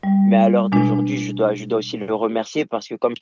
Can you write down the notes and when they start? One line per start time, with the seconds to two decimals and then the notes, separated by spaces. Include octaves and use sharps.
0.03 G3
0.72 B2 G#3 D4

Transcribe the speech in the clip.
Mais à l'heure d'aujourd'hui, je dois, je dois aussi le remercier parce que, comme je